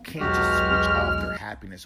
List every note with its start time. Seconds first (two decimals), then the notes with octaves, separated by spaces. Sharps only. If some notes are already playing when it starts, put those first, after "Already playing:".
0.20 B1 E2 F#3 G#3 F#4 G4 F6